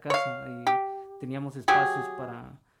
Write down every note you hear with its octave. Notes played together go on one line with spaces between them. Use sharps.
C#5 F5
G4
F#3 G4 G#4